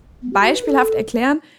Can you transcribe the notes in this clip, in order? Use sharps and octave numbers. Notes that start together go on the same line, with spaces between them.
B3
G4
F#4
B4
A4